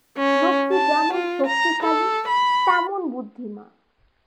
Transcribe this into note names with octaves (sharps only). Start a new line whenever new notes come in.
C#4
A5
F4
A#5
A4
B5